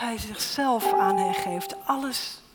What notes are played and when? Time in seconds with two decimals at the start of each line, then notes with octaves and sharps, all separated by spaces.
0.82 G4 G#5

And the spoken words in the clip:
hij zichzelf aan hen geeft. Alles